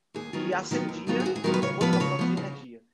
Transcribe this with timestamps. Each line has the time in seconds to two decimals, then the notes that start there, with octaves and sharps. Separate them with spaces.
0.14 D#2 G#4
0.33 D#3 F#3 B3 F4
0.52 D#2
0.71 D#3 F#3 B3 F4
0.89 D#2
1.07 D#3 F#3 B3 F4
1.20 G#4
1.25 D#2 F#4
1.36 G#4
1.44 D#3 F#3 B3 F4 A#4
1.54 B4
1.62 C#3 C#5
1.81 F3 B3 B4
1.93 B4
2.00 C#3 C#5
2.19 F3 B3
2.37 C#3